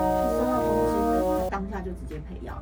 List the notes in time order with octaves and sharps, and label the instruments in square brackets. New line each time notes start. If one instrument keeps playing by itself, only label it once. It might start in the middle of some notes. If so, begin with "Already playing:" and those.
Already playing: [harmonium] F#3 D#4
A#2
A#2
A#3
F#3
D#4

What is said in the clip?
他收到通知，他当下就直接配药。